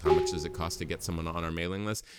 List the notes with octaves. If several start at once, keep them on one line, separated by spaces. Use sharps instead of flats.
F#4 G4 G#5